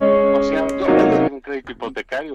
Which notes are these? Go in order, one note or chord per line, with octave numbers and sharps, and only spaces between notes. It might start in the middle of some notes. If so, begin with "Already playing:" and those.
Already playing: G#3 C#4 G#4 C#5
C3 F#3 A#3 D#4 F#4